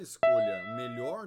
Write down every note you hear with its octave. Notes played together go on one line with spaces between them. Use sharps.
E5